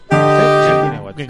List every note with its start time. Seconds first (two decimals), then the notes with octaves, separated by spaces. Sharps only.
0.12 D3 G4 D#5